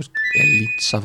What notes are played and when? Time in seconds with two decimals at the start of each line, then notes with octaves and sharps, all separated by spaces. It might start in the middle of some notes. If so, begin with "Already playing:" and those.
0.14 A6
0.23 B6
0.32 D#7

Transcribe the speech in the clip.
veist, er lýts að